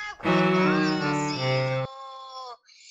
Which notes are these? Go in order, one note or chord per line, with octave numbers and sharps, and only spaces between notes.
E3 F#3
D#3
D3
C3